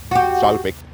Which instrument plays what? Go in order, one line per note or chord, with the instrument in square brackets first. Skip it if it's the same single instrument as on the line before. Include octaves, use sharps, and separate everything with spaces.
[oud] F#4 G4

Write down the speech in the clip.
schaut weg.